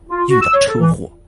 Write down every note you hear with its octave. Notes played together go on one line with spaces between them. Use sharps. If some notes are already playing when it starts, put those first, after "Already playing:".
F4
F#4
E6
C#5
A4
E3